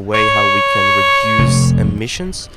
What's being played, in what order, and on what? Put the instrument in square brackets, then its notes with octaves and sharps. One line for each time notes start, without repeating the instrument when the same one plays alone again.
[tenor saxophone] C#5
[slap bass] F1 C3 A3